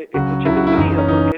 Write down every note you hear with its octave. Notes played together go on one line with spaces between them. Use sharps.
C#2 C#3 F#3 F#4
C#2 C#3 F#3 E4
F#4
E4
F#1 F#2 E3 D#4
D#4
C#4
E3 D#4